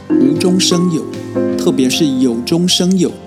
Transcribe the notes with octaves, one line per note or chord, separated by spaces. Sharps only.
F3 C4 D#4 F4
G4
G#3 C4 F4 C5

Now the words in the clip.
无中生有，特别是有中生有